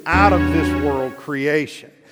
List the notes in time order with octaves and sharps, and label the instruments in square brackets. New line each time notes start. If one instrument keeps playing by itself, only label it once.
[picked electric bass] E2 [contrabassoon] G2 [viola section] C#4 F#4 C#5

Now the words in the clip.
out of this world creation.